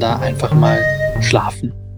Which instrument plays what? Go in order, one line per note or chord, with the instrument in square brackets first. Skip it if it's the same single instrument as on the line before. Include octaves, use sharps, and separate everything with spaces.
[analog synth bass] C3
[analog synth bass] C#3 [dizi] C5
[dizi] C#5
[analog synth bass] D#3
[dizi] D#5
[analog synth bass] C3
C#3
A#2